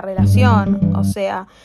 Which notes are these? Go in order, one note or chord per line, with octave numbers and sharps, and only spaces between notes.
G2 G3
G#3
G3
G3
G2 E3